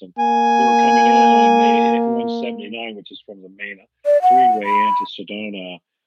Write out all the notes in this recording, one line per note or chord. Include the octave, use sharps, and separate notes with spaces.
A#3 G#5
D5
F#5
B5